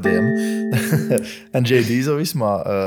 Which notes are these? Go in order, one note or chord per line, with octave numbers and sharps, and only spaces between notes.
A3 G4 A6 A#6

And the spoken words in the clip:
DM, en JD zo is, maar